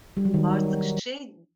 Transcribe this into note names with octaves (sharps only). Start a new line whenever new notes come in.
G3
F#3
D#3